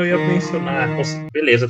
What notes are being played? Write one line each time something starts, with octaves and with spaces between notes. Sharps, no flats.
D#3
F3
D#3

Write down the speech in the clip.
eu ia mencionar, beleza,